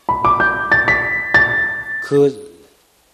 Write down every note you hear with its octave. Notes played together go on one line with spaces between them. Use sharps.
B5
D6
G6
A6
B6
A6